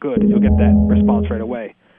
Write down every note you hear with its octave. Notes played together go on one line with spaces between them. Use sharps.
G#3
G#3
E2
G#3
E2
G#3